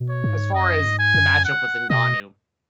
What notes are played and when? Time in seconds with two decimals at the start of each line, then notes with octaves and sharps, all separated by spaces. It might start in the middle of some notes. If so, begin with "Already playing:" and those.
Already playing: B2
0.09 C#5
0.24 G#2
0.54 F#2 D#5
0.84 G#2
0.99 G#5
1.14 F#2
1.45 F#5
1.90 B2 D#5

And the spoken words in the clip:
as far as the matchup with Ngannou,